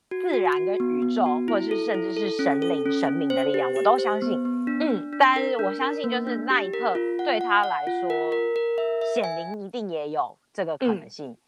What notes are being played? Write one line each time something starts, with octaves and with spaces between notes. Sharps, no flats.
F#4
F#4
F#4
B3
B3
F#4
E4
A4
E4
A4
C#4
A4
C#4
C#4
C5
G4
G4
C5
B3
B3
D4
D4
D4
A#4
D4
A#4
A#3
D4
G4
A#4
F4
F#5
F#5
F#5
F4
A#4
A#4
A#4
E5
E5
G#5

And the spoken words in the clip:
自然跟宇宙，或者是甚至是神灵、神明的力量，我都相信，嗯，但是我相信就是那一刻对他来说，显灵一定也有这个可能性，